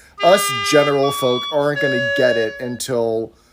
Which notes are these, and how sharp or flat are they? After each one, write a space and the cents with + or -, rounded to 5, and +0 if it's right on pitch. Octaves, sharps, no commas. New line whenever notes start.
G4 +45
C#6 +45
C#5 +25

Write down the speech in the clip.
us general folk aren't going to get it until